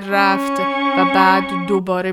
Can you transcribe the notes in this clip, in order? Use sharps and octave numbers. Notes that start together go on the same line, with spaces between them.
C#4 C#6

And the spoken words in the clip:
رفت و بعد دوباره